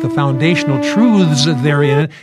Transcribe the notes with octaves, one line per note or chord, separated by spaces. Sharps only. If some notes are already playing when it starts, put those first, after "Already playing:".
Already playing: E4
D4
B3
A4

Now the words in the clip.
the foundational truths therein